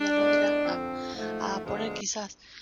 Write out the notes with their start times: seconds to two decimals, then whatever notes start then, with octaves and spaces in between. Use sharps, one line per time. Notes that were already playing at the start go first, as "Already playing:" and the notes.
Already playing: D4
0.16 A2 G#3 B3
0.65 F2 D3 F3 C4
1.14 G#2 F3 A3
1.63 D2 D3 F3 G#3 B3